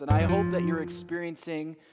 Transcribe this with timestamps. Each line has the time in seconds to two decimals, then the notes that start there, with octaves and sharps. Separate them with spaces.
0.10 G#2
0.20 F#2
0.29 F3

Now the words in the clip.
And I hope that you're experiencing